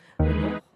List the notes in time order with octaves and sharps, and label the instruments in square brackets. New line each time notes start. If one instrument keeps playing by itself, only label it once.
[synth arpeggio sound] D#2 D#3 [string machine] E3 G#3 D#4 G#4 B4